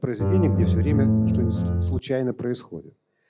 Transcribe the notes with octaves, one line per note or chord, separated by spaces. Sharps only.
G2
F2
A2
F2
F2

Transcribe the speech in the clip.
произведения, где все время что-нибудь случайно происходит.